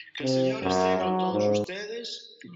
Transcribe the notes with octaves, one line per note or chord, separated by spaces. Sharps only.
C3
F#2
F#3
G#2